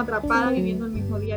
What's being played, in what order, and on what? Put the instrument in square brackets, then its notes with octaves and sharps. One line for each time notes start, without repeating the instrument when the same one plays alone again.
[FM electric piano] D4
C4
C4
F#3